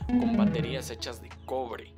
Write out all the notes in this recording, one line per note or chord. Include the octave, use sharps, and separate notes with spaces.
B3
A#3
G#3
E3
D#3